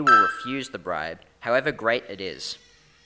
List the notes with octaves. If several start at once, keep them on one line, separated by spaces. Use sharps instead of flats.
E6 G6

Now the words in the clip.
will refuse the bribe, however great it is.